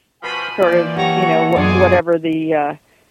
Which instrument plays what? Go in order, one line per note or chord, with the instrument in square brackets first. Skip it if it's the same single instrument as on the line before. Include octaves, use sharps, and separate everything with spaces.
[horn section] B2 F3 B5 [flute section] G#5
[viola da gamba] E3 A#3 [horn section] F3 D5
[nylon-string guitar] G4 [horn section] C#5 A#5 [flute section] F#5 A5 C#6
[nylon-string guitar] F#2 B2 D4 [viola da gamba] F4 G#4 [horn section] D5 G#5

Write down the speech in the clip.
sort of you know wh- whatever the uh,